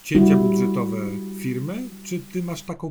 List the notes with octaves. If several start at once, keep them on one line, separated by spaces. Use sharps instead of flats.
G3 E4 F#4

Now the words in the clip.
cięcia budżetowe firmy, czy ty masz taką